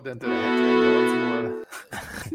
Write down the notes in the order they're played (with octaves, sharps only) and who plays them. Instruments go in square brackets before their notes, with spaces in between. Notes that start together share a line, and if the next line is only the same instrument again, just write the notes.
[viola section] B3 E4 F#4 A4